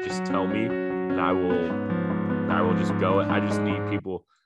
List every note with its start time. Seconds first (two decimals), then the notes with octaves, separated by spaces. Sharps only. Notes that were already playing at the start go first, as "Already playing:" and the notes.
Already playing: F#4
0.10 F#3
0.30 C#4
0.50 C#5
0.70 F#4
0.90 F#3
1.10 C#4
1.30 C#5
1.50 B3
1.70 G#2
1.90 F3
2.10 G#2
2.30 B3
2.50 G#2
2.70 F3
2.90 G#2
3.10 D4
3.30 G#2
3.51 G#3
3.70 G#2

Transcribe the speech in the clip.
Just tell me and I will I will just go. I just need people,